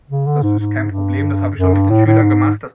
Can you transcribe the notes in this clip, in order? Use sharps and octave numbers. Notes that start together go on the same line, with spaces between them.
C#3
D3
G#2
G#2
G2
F#2
G2
A2
A2
G#2